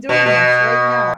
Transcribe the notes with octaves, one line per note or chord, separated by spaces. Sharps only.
B2
B2